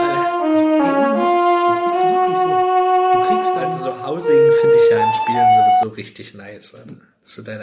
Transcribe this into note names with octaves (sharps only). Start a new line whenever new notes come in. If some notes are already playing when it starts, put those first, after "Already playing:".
Already playing: F4
D#4
C#4
F4
F#4
A#4
A#4
A5
F#5